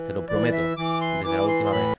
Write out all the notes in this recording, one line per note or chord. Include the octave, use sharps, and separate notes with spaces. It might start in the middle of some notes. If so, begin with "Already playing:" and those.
Already playing: E3
E3 D5
E5
E3 D6
C6
E3 D6
C6
C6
A2 B5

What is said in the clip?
Te lo prometo. Desde la última vez.